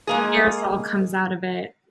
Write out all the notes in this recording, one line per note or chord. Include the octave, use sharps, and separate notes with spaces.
G#3 A#3 G#4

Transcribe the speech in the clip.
Aerosol comes out of it,